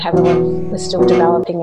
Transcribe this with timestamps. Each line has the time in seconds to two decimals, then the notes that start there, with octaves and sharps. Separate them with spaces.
0.12 E2 B2 F#3
0.98 A#2 F#3 B3